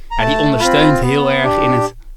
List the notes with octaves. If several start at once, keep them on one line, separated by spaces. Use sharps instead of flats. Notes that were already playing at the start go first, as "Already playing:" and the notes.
A#5
A3 A5
C4 F4 B5
B3
D4 G4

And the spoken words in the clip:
ja, die ondersteunt heel erg in het